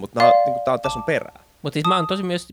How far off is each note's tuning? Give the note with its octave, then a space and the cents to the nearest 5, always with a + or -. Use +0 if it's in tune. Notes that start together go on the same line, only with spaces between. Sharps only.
D5 +0 F5 +0 C6 +0
A5 +5 D6 +0
A5 +0 D#6 +0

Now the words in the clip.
mutta nää, niin kuin, tää on, tässä on perää. Mutta siis mä oon tosi myös,